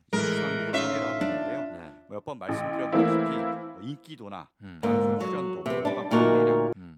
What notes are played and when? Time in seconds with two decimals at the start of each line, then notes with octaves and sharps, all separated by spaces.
0.13 A#1 A2 E3 G#3 A4 A#4
0.73 C#4 D#4 F4 E5
1.21 D4
2.48 A1
2.92 E3 A3 A#3 C4 E4
4.83 G#2 D3 A#3
5.20 F#3
5.66 C3 B3
5.85 G3 D4
6.11 D2 A#2 D#4 F#4 A#4